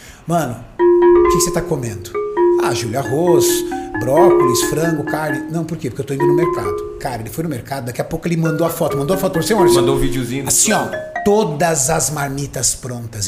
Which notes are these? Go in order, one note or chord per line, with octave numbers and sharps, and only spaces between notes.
F4
F4
G#4
F#4
G#4
F4
D#4
F4
D#4
C#4
D#4
F4
G#4
F#4
D#4
D#4
D#4
D#4
F4
F#4
A#4
G#4
B4
A#4
G#4
C#4
D#4
F4
C#5
D#5
F5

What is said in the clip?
Mano, o que, que você tá comendo? Ah, Júlio, arroz, brócolis, frango, carne. Não, por quê? Porque eu tô indo no mercado. Cara, ele foi no mercado, daqui a pouco ele mandou a foto. Mandou a foto pra você, Maurício? Mandou um videozinho. Assim, ó, todas as marmitas prontas.